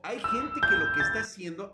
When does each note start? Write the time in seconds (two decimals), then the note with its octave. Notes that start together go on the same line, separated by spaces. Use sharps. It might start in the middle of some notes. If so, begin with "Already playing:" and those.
0.24 E6
0.63 G6
1.00 A6